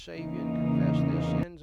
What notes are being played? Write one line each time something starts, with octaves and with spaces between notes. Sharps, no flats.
E2 C#3 E3 A#3 D#4